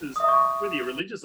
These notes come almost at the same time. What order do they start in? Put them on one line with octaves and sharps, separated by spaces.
D#6 E5 A#5 C#6 A5